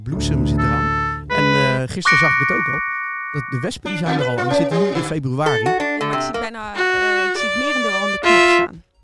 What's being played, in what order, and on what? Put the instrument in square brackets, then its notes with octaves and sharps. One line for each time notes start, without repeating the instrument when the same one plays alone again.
[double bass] A1 D2
[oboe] A4
[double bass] G#3 [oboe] B4
[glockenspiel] C#6 D6 F#6 A#6 C#7 D7
[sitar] D4
E2
B4
F4
C#4
G3
D3
[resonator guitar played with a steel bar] A4
F#4
D4
D3
C3
A#3
[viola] F#4
D5
F4 E5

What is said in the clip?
bloesem zit eraan. En eh, gisteren zag ik het ook al. Dat de wespen die zijn er al en we zitten nu in februari. Ja, maar ik zie bijna, eh, ik zie het merendeel al in de knop staan.